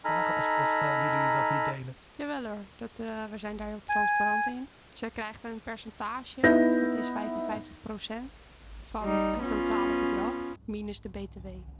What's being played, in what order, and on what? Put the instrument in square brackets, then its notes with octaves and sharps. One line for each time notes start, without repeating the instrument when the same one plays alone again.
[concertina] D#4 A4 G#5 A#5 B5 F6
G#5
[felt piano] B3 D#4 E4 G6 A#6
[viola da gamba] G3 D#4
B3 C#4 F4